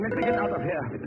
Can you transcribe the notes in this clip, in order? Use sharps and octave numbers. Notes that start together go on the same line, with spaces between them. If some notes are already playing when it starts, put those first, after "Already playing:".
B4
E4
F5
B4
F5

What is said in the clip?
Let me get out of here.